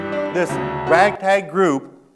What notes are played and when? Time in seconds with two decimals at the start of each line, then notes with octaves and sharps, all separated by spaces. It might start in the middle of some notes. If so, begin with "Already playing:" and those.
Already playing: G2 E3 G3
0.12 D4
0.49 D2 C#3 F#3
0.87 F#4